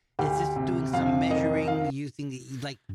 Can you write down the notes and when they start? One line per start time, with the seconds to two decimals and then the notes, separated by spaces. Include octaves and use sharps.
0.19 D2 G4
0.56 C3
0.93 F2 F5
1.30 D#3 D#5
1.67 F5